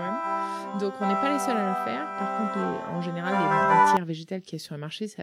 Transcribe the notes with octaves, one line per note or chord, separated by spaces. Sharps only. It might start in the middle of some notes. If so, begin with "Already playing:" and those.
Already playing: E4 E5 G5
G3
C4
G3 E5 G5
B3
G3
C4
A3
C4
G5
G3 D5 F5
C5 E5
D4 B4 D5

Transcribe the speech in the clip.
même. Donc on n'est pas les seuls à le faire. Par contre, les, en général, les litières végétales qui y a sur le marché, c'est